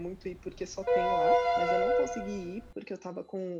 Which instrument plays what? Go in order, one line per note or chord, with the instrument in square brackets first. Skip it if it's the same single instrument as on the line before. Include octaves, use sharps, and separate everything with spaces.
[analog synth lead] B4 [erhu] F5